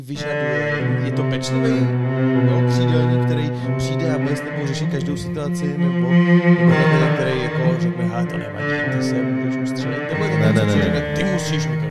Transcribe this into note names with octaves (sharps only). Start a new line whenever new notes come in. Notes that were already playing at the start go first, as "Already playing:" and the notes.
D3
B2
C3
C3
B2
C3
B2
C3
D3
D#3
F3
F3
F3
F3
D#3
D3
D#3
F3
D3
D3
C3
D3
D#3
G#3
D3
D#3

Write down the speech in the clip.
vyžaduje? Je to pečlivý jo, křídelník, který přijde a bude s tebou řešit každou situaci, nebo, nebo je to takový ten, který jako řekne, hele, to nevadí, i ty se můžeš ustřelit, nebo je to ne, ten, ne, co ne, řekne, ne, ty musíš mi to